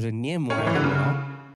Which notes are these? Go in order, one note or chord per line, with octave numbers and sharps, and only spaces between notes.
C#4
D#3
E3
D3
C#3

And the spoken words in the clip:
že nie moja vôľa,